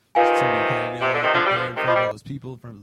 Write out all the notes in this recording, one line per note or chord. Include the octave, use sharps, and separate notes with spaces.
C3 D#3 F4 B4 F5 G#5
C3
D3
C3 D#3
D3 F3
G3
D3 F3
C3 D#3
F3 C5 D#5 B5 D6
G3